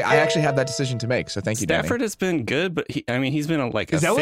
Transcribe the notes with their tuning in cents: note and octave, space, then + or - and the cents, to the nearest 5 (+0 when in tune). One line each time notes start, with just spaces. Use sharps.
A#4 +0 E5 +0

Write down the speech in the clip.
I actually have that decision to make. So thank you, Danny. Stafford has been good, but he, I mean, he's been a, like Is that what